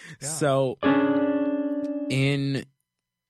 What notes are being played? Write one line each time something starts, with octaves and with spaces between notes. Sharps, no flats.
C#4 D4 G#4 D5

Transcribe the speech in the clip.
Yeah. So in,